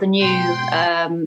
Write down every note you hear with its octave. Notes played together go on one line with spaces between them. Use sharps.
G#2 B2 F#4 G5 C6